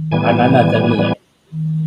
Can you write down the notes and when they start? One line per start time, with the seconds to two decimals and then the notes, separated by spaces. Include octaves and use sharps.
0.11 A2 E3 G3 B3 G#5
0.98 A2 E3 G3 B3